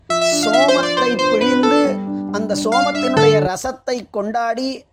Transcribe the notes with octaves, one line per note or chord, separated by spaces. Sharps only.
F3 E5
E5
D4
F5
D4 E5
C5
F3
D5
B3 C5
D4 C5
D4 B4
B3 A4
G3
D4
G3
D4
D4 F5
D4 E5
D3 A4